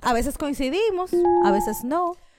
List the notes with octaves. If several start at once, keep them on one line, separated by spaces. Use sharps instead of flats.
F4
G#5
A5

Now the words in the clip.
A veces coincidimos, a veces no.